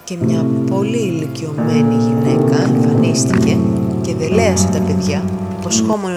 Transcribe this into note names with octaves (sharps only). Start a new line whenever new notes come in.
A2 C3
A#2 D3
D3
C3 D#3
A#2 D3
A2 C3
F#2 A2
F#2
G2
F#2
G2
A2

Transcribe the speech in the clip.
και μια πολύ ηλικιωμένη γυναίκα εμφανίστηκε και δελέασε τα παιδιά, υποσχόμενη